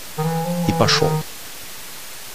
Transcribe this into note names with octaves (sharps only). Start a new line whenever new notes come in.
D#3
E3
F3
E3
D3
D#3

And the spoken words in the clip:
и пошел.